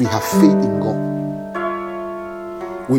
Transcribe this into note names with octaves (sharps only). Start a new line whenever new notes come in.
A3 B4
G3 D#4
D3
F4 C#5 E5 F5
F#3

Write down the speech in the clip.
we have faith in God, we